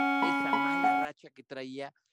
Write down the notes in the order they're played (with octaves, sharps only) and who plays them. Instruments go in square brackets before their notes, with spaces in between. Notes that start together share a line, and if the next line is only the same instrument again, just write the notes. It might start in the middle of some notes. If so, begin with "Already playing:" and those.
Already playing: [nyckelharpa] C#4 [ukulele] F#5
[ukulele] B5
B5
F#5